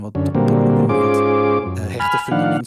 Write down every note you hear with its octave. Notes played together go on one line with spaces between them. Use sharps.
F#2 D3 C#4
A#2 D3 F#3 G3 A#3 C4
G#2 C#4 F4 G#4 C5 D6
F#2
G#5 B5 F6
D#3 F3 D4 F5 F#5